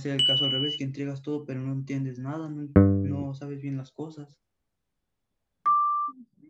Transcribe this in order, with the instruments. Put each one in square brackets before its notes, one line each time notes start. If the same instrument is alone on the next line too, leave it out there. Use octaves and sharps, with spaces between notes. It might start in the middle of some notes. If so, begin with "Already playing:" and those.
[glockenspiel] F#7
[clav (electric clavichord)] G2
[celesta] D6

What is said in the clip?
ser el caso al revés, que entregas todo, pero no entiendes nada, no, no sabes bien las cosas.